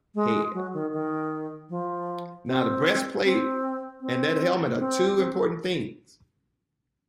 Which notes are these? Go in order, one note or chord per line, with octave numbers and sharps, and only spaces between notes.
G#3
F#3
D#3
D#3
F3
C4
C4
C4
C4
C4